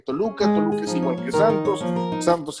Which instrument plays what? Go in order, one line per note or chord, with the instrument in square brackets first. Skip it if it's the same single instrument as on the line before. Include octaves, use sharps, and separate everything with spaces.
[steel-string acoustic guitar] G#4
C#4
[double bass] G#3 [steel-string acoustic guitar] D#5
[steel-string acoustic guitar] D#3
G#4
[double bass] F3 [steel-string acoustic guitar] D#4
[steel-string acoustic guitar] C#5
A#3
[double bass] D#3 [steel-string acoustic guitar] A#4
[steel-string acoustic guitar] D#4
C#5
[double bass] F3 [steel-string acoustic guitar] A#3
[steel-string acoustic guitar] A#4
D#4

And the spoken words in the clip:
Toluca, Toluca es igual que Santos, Santos